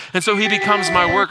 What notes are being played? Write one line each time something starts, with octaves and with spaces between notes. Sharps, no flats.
D7
C7
B6
G4 A6
G4 B6
F#4
E4
D4
C4 A6